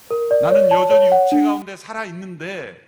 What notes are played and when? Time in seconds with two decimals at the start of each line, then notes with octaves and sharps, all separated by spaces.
0.11 A#4
0.31 D5
0.51 C#5
0.71 A5
0.91 C#5
1.12 F#5
1.32 D4